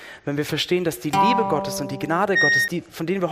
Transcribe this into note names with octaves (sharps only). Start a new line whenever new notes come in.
G3
A#6